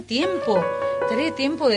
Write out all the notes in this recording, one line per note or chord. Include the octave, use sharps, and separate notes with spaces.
C#5
D5
B4
C#5
C#5
B4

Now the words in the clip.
tiempo, estaré a tiempo de